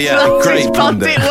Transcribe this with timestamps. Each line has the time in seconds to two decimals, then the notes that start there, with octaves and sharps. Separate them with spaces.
0.04 C#4 F4
0.21 F4
0.29 A#2
0.39 F4
0.55 A#3 E4